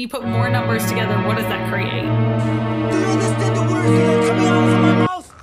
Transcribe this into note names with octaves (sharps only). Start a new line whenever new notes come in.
A#1 A2 F#3
A#2 A3 D#4
A#2 F#3 A#3 D#4